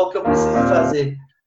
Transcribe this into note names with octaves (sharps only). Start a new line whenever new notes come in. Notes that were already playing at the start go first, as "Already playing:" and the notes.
D#2 D#3 A#3 F4 A#4
A#2 G3 C4 F4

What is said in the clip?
o que eu preciso fazer.